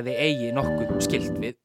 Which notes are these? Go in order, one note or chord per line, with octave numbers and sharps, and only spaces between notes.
D5
D#2
A#1 E2 G2